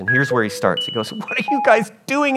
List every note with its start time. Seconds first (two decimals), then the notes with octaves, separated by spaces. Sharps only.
0.08 G#6
0.31 B4
0.77 F#7
1.28 D#7
1.48 G#5